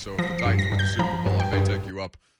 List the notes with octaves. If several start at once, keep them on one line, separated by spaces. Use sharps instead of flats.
F3 A#6
C7
G2
A#6
G2
G6
F3 A#5
G2
G5
G2